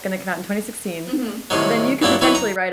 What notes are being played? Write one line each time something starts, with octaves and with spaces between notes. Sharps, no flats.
A2 C3 D#3 F#3
G2 A#2 F#3 B3 E4
E3 F#3 D#4 E4 F#4
A#5